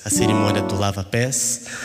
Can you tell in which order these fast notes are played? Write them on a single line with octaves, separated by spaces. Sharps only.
D4 F#3 F#4 E4 A#3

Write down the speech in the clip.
A cerimônia do lava-pés,